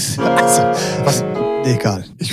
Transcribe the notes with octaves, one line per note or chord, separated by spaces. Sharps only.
C#3 F3 A#3
G#2 D#3 F#3
A#3 C#4 E4 G#4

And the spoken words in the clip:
also, Was- egal. Ich